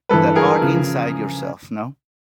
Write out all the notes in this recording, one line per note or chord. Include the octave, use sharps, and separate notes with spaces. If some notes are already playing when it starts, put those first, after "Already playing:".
G2 E3 A4 B4
G#4 A#4
C#3 F3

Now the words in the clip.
that are inside yourself, no?